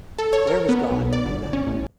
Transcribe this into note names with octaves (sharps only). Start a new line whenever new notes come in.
A4
C#5
A#4
B3
B1
D5
G1
C#4
A1